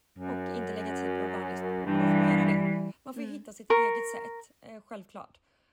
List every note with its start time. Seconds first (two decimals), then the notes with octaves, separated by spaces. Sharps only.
0.18 F#2
1.85 G2 E3 G3
3.70 A#4 C#6